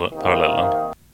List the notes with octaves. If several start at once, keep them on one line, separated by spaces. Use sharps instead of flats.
C3 D#3 A#3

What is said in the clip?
parallellen.